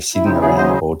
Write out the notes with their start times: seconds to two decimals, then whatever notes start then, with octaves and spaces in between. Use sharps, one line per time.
0.15 E4
0.24 C#3 C4 D#4
0.41 F#3 E4 G#4
0.57 C#3 C5 D#5